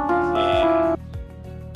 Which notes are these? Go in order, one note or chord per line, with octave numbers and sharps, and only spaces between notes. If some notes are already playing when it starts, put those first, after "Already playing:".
Already playing: C#4 D4
F4
E5
E4